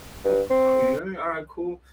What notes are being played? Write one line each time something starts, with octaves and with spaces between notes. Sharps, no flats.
G2
C4